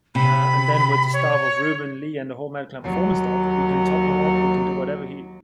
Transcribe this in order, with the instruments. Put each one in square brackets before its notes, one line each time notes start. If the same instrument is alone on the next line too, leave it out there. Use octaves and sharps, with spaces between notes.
[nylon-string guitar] C3 [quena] B5
[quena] C#5
[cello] D#2 F#3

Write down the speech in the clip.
Uh, and then with the staff of Ruben, Leigh, and the whole medical and performance staff, we can top him up. We can do whatever he